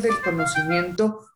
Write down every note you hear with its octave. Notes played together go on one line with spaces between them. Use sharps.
D5
C5
F5
G5
F5